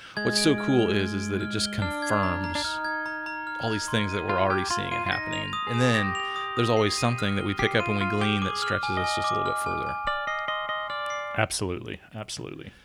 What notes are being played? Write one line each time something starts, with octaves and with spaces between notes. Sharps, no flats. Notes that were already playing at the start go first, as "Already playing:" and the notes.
G#3 G#6
D7
F6
G7
G#6
D7
F6
G7
D4 F6
G#6
A#5
A#5
D4
D#4 F6
G#6
A#5
A#5
F6
G#6
C6
D#7
F4 F6
G4 G#6
F4 C6
F4 D#7
F4
D#4 A#6
F7
D#6
G#4
D#6
G4 A#6
F7
D#6
D#6
C7
D#7
F6
G7
G4 C7
F4 D#7
F4 F6
G4 G7
G#4 D6
F6
G#5
D#5
G#5
D6
F6
G#5
G#5
D5 F6
D#5 C7
D#5 C6
D#5 C6
D5 F6
C7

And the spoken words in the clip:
what's so cool is is that it just confirms all these things that we're already seeing and happening. And and then there's always something that we pick up and we glean that stretches us just a little bit further. Absolutely, absolutely.